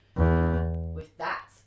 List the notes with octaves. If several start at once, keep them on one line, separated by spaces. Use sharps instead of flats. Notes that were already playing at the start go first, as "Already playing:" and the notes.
E2